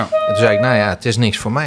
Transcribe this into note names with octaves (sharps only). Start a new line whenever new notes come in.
D#5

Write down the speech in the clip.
En toen zei ik, nou ja, het is niks voor mij.